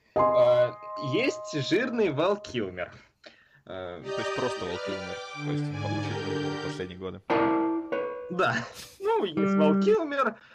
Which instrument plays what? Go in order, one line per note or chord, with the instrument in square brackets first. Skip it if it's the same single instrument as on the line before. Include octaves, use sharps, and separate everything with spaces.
[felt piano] D#5 G#5 C6
[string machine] G4 D5 D#5 A#5 D#6 G6
B4 D5 F6
G5 D6
D3
G#2 D5 G#5
D3 G4 A#4 G6
[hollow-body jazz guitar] E4 A#4 C5 D5 G5 A5
B4 C#5
G3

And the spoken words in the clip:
А, есть жирный Val Килмер. То есть просто Val Килмер, то есть учитывая его последние годы. Да, ну, есть Вал Килмер,